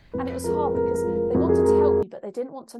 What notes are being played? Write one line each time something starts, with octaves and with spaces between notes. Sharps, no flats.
F2 B4
F3 G#3 A#4
B4
F2 A#4
A#4
F3 G#3
A#4
F2 F#4
A#4
G#4
F3 G#3 A#4